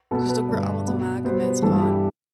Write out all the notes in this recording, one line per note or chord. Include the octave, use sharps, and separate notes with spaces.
B2 B3 A4
B4
G2 D3 A3
B2 B3
B2 G3 B3 C5
B4
G2 E3 G3 B3 A4
G4